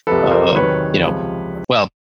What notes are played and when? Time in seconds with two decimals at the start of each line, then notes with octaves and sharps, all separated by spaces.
0.07 C2 C3 F3 A4 B4
0.31 A#4 C5
0.55 E2 C3 D#3 F#3 B4 C#5
1.03 C#2 C3 F3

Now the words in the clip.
uh, you know well